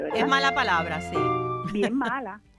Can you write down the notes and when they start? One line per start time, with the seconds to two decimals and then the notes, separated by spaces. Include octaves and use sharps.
0.10 F2 A4 C5 F5 G#5
1.15 B2 D#4 F#4 G4 D6